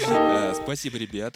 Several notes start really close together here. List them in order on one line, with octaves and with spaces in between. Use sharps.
A4 A#3 G4 D#4